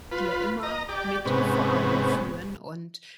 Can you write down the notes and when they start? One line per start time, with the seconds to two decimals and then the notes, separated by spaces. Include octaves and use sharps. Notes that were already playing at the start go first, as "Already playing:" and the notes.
0.12 F4 B4
0.63 D#5 A#5
0.89 G4 D5
1.25 G#2 C3 B3 C#4